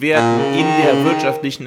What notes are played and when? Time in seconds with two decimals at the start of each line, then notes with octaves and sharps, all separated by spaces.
0.15 A#2
0.38 C#3
0.59 D#3
0.82 C#3
1.04 D#3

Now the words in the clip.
werden in der wirtschaftlichen